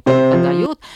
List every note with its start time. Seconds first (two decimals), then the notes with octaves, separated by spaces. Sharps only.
0.06 C3 C5
0.33 F3